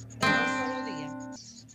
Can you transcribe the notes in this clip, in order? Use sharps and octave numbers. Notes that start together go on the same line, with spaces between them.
C4 D4